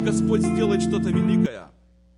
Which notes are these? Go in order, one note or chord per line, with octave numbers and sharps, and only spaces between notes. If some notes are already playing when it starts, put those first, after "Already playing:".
Already playing: F2 D3 A3 E4
F4
A2 F3 A3